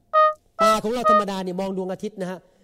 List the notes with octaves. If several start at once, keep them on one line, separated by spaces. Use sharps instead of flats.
D#5
E5
D#5